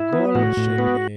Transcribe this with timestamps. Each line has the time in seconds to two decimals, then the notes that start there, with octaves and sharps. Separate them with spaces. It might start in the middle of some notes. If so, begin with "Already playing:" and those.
Already playing: E4
0.13 B3
0.35 A2 F#4
0.57 A2
0.78 B3